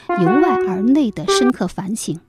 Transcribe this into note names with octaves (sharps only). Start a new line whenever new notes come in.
F4
F#4
G4